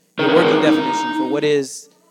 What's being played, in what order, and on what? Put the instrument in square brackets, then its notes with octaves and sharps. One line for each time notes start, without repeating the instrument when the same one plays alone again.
[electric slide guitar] D#4 A#4
B4
G#4 A#4
D#4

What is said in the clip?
your working definition for what is